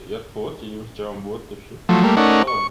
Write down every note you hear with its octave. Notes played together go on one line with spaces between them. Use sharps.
F3 F#3 A3
G3 A3 A#3
A3 C#4 D#4 A#4 D5 F#5
C#6